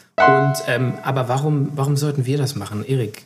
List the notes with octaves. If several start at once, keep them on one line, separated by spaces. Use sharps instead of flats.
E5 F#5 C6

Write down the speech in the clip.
Und ähm, aber warum, warum sollten wir das machen, Erik?